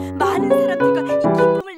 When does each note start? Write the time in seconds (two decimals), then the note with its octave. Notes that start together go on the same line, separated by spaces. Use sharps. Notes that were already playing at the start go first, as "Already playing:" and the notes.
Already playing: F#2
0.21 G4
0.35 C#3 G3 B3
0.50 C#5
0.80 C#3 B4
1.09 D5
1.24 E3 G3
1.38 B4